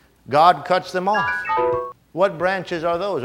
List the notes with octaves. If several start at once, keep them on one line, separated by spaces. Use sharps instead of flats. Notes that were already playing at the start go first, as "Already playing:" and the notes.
B5 D6 F6 G#6 F7
F#6 G#6 D7
A5 D#6 E6 A#6 C#7 E7
F4 F#4 B4 E5 B5 G6
C#6